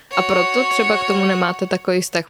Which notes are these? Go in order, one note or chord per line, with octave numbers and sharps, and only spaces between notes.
F#4 C#5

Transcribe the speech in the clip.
a proto třeba k tomu nemáte takový vztah?